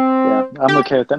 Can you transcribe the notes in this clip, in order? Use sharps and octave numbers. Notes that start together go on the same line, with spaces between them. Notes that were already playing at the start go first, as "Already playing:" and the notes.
Already playing: C4
G4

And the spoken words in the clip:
Yeah, I'm okay with that.